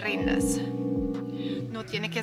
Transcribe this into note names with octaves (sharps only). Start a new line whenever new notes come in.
F#3 G#3 C#4 D4 A#4 B4